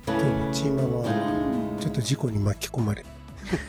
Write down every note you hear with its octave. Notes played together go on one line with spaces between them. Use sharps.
C#3 E3 A3 C#4 A4 B4
A2 C#3 G#3 D#4 F4 G#4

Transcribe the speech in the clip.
今日はチーママはあの、うんちょっと事故に巻き込まれ